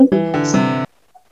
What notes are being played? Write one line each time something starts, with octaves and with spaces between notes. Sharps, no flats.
E3 G3
D3 G4
C3 G3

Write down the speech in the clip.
گے۔